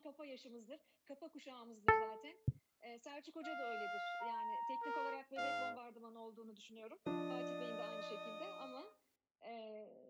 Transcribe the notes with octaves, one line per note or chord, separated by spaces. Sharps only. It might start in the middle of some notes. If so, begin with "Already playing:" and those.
A4
F5
A#5
A#4
G#2 F5
F3 D4 D5 D#5